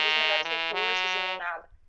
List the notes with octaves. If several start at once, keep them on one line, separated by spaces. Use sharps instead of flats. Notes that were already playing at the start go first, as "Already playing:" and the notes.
Already playing: D#3
E3
F#3